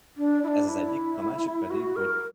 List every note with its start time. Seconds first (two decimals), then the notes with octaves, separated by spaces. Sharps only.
0.17 D4
0.43 E4
0.48 D4
0.69 E4
1.70 F#4
1.96 A#4